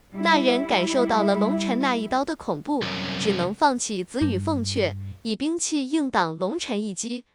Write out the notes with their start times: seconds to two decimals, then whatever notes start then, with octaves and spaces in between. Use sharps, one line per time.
0.11 G3 E4
2.82 C2 F#2
4.22 G2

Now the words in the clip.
那人感受到了龙尘那一刀的恐怖，只能放弃紫羽凤雀，以兵器硬挡龙尘一击。